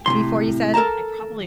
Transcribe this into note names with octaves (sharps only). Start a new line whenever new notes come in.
A2 C3 D#3 C6
A4 A#4 D#5 A5 A#5